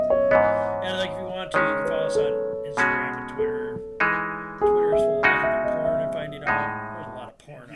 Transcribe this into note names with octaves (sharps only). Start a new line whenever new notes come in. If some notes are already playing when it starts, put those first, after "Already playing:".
Already playing: D#5 E5
C#5
G#2 E3 B3 D#5
D#3 G#3 C#4 C#5
B4
A4
B2 G#3 C#4 F#4
A4
E3 G#3 D#4
G#4
E5
C#3 G#3 D#4 F#4 F#5
E5
D#5
E5
A2 G#3 D#4 F#5